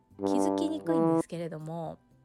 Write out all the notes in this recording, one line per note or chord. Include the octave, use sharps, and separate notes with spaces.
G2
E3